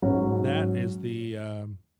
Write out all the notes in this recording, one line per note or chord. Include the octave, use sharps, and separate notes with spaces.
G#2 F#3 C#4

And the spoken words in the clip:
that is the um,